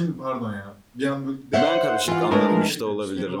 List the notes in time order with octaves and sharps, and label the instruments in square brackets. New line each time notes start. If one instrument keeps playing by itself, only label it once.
[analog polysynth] C5 F#5 [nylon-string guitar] C#5 E5
[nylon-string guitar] E3 F#5 [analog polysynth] F4
[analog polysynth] G#3 A#4 [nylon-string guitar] A3 D4 B4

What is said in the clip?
şimdi pardon ya. Bir an böyle Ben karışık anlatmış da olabilirim.